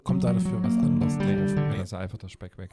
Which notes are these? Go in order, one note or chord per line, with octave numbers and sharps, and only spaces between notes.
F#3
F#3
F#3
A#3
D3
D3
G3
D3
D3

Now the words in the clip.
kommt da dafür was anderes Nee, drauf? wir lassen einfach das Speck weg.